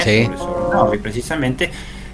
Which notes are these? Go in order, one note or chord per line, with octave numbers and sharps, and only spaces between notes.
C#4
F3
A#3
F3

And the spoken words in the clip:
Sí. Sobre, sobre Norris precisamente.